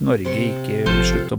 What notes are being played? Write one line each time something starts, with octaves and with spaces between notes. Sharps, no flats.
C3 C6 C#6
G#1 F3 F4 A4 C5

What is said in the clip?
Norge ikke vil slutte